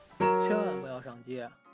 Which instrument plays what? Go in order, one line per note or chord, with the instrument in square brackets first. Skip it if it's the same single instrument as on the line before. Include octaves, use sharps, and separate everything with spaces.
[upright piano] F#3 A#4 C#5 A#5 E7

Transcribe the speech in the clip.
千万不要上街，